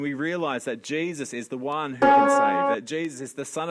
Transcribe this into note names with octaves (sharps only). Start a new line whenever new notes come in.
C#4 C#5